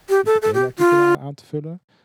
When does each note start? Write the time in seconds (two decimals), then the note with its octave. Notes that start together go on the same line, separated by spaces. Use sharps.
0.09 G4
0.26 A4
0.42 A4
0.54 G4
0.79 F4